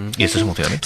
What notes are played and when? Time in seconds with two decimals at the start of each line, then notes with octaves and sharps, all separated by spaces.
0.21 E4
0.37 E4